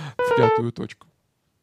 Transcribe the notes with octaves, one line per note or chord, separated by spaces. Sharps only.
B4
A#4
A4